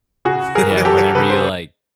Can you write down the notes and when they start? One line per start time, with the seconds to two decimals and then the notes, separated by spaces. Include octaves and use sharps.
0.25 C#3 F#4 G#4
0.55 G#4 A#4
0.70 E3
0.85 G4 A4
1.15 C#3 A4 B4
1.30 C5